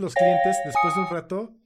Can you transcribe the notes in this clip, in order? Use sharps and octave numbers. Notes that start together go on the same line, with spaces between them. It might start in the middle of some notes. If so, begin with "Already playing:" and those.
C#5 F5 G5 A#6
G#5 D#6 C#7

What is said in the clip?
los clientes, después de un rato,